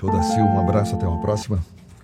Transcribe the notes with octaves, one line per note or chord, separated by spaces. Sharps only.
A3 A5
G5
A3 F5
G5
F2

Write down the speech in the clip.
Odacil, um abraço, até uma próxima.